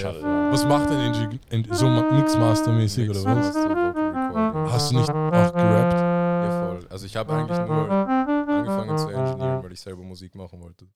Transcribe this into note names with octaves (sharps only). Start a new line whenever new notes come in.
D4
F4
D#4
C4
D4
D#4
D#4
F4
D#4
C4
A3
D#3
D3
D#3
D3
D#3
F3
F3
D#3
F3
D#3
G3
C4
D4
D4
G3
D#3
C3
C3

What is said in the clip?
Ja. Was macht ein Engineer? So Mixmaster-mäßig oder was? Mixmaster, Vocal Recording. Hast du nicht auch gerappt? Ja, voll. Also ich habe eigentlich nur angefangen zu engineeren, weil ich selber Musik machen wollte.